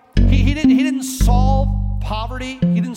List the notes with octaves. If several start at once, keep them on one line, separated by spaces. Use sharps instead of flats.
F#1
C4
G1
F3